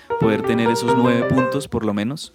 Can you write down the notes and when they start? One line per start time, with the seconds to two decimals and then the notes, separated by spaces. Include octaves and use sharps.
0.10 A#4
0.22 C3 A4
0.44 G4
0.55 G3
0.66 A#4
0.88 C3 A#4
1.05 C5
1.22 G3 D5
1.37 C5